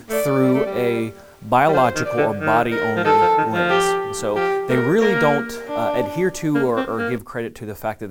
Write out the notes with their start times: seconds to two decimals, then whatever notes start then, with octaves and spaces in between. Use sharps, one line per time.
0.09 A3 D5
0.42 G3
0.54 A3
0.66 G3
1.68 G3
1.73 F3 C5
1.95 D#3
2.06 D5
2.17 D3
2.39 D#3
2.72 A#4
2.96 F3
3.04 D#3 A4
3.21 F3
3.38 D#3
3.53 F3
3.70 G4
4.36 F3 G4
4.69 A3 A#4
5.01 A#3 A#4
5.67 D4
6.55 A#3
6.76 C4
6.98 A#3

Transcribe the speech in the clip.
through a biological or body only lens. Mm-hmm. So they really don't uh, adhere to or, or, give credit to the fact that